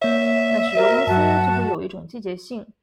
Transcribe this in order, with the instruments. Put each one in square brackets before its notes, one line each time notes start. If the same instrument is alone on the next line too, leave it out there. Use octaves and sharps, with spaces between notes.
[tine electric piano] A#3 C#5 [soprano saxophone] E5
[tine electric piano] F#4 C5 [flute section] A#4
[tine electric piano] G2 F#3 [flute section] F#4 A5